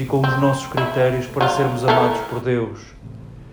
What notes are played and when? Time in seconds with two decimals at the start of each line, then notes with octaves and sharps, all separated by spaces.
0.24 C4
0.77 E4
1.41 F#3 F4
1.88 E3 A4 A#4